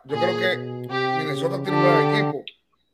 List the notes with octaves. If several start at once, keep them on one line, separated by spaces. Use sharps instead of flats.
A#2 G#4
B2
C3 G4
C#3
D3 G4 A4